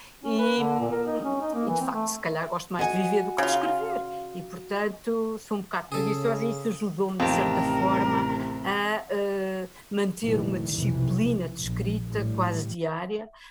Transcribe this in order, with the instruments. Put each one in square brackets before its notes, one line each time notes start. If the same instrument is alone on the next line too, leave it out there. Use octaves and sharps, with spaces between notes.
[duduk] C#4
B4
D3
A#2
A#4
D#4
C#4
D#4
A#3
E3
C4
A3
[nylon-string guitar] F#4 D#5 G#5
[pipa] C#3 F4
[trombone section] C#3 [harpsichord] G#4 A4
[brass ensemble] A1 C3 [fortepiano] F2 [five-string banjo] D#3 G4 [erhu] A#4
[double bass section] F1 A#2 D#3 E3 G3 A3
B1 F2 C3 E3
A#1
A2 G3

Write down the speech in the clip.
e, e, de facto, se calhar gosto mais de viver do que de escrever, e, portanto, sou um bocado preguiçosa e isso ajudou-me, de certa forma, a uh, manter uma disciplina de escrita quase diária,